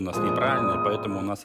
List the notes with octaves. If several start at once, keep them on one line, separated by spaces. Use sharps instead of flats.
A#2 F3 G#3 D#6
D#6
D#6
D#6
D#6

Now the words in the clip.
нас неправильно, и поэтому у нас